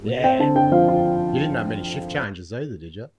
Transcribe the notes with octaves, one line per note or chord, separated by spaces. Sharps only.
C4 G5
D3 A5
D3 G5
F3 F5
F4